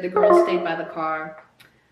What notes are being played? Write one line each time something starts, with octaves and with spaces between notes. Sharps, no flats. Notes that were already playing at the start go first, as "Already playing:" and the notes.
G#4
D#5
F4
E5